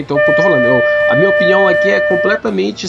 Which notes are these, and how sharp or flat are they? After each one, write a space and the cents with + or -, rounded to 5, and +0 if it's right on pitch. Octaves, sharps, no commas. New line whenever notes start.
D5 +30